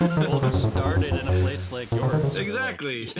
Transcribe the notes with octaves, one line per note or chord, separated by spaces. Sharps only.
F3
D#3
C#3
C3
F#2
A2
F#2
F#2
F#2
F2
F#2
A#2
C3
D#3
C#3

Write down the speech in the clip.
Well, who started in a place like yours? Or, like- exactly,